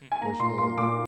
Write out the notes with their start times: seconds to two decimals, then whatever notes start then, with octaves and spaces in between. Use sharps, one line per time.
0.12 G#5
0.21 A#3 A#5
0.39 A#2 C6
0.58 A#3 C6
0.77 A#2 D6